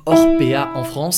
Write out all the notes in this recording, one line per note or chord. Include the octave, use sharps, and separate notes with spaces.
E4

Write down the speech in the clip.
Orpea en France.